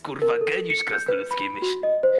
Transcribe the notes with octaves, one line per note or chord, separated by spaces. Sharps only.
A#4
A4
C#7
G6
B4
B5
F#4
D#5
C5